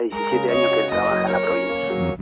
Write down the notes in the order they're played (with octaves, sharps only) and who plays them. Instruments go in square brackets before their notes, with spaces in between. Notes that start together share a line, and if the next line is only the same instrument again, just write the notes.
[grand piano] G#3 [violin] A#4
[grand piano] C#3
[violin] C#5 [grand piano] D#5
[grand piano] F#4
[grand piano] F#1 [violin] D#5
[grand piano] F#3
[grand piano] A#4 [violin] C#5
[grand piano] C#4
A#3
F#3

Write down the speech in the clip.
de 17 años que él trabaja en la provincia,